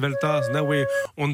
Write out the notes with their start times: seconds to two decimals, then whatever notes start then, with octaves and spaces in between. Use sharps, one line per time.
0.12 C#5
0.26 D5
0.40 C#5